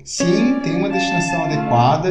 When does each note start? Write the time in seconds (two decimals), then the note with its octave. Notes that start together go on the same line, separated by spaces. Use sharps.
0.20 C#4 D5
0.92 F5 A5
1.45 A3 F4